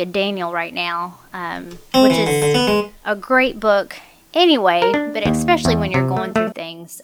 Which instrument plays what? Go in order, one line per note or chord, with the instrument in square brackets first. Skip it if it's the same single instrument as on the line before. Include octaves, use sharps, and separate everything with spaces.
[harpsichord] C4
E3
D3
D3
B3
G#3
[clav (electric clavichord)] A#4
D4
D#2
E2
C3
A3
A3